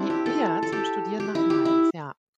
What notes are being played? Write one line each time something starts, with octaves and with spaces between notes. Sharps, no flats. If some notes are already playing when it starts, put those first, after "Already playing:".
Already playing: C4 D4 E4
G4
A4
A4
G4
G4
E4
G4
E4